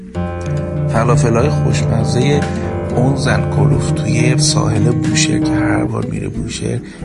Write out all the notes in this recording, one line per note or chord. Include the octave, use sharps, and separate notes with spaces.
F2
D3
D3
D3
F2
G1
G3
F2
G1
D3
F2
D3
D#3
D#3
D#3
D#3
D#3
C2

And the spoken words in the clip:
فلافل های خوشمزه اون زن کلوف توی ساحل بوشهر که هر بار میره بوشهر